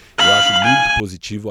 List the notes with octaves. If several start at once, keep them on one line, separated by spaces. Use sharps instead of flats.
F5 B5
G#5